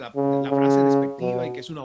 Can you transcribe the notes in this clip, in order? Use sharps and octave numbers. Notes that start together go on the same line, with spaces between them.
C#3
C#3
B2